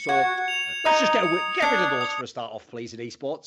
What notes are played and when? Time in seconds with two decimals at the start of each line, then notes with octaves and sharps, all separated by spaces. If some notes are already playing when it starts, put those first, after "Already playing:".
Already playing: C#7
0.09 F#4 G#6
0.48 F7
0.85 D#4 D#6
1.24 C#7
1.62 D4 G#6
2.01 D#6